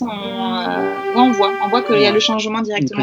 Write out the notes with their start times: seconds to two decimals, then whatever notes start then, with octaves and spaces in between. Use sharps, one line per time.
0.20 A#3
0.75 G4
1.84 D5